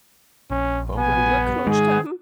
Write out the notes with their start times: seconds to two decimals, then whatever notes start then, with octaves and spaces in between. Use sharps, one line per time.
0.51 A#1 C#4
0.98 B3 G#5
1.67 G#2 D#3 G#4